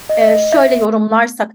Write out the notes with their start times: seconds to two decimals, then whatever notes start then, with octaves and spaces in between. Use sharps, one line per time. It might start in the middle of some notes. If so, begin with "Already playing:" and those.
0.09 D#5
0.21 E5
0.28 D#5
0.52 E5